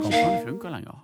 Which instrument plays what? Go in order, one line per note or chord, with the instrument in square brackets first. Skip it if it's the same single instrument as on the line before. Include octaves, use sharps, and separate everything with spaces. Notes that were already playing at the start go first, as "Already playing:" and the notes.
Already playing: [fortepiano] D#4
[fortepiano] A#3 [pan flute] F5